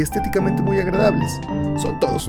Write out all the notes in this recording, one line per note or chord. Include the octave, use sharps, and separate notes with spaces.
C#2 G5
C#3 E3 A#3 A5
C#2 A5
C#3 E3 A#3 A5
F2 A#5
D3 G3 D4 A#5
F2 A5
D3 G5